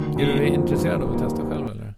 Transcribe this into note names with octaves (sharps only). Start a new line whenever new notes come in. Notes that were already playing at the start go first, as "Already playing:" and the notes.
Already playing: D2 D3 D#3
D2 D3
A#3 D#4
F2 F3
G2 D#3 G3
A#3 D#4